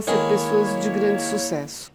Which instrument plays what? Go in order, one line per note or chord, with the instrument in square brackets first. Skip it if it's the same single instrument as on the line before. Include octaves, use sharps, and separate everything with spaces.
[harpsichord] D#3 G#3 [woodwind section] A#3 E4 [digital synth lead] C#5